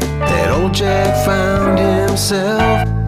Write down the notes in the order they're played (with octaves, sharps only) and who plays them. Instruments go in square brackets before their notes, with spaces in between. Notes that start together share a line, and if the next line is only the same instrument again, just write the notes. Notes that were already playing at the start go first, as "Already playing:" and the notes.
[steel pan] D5 A5
[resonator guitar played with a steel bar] B2 D#5 [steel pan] F#5
[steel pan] C#4 E4
[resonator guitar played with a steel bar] E5 A5 A#5 [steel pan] F#5 G5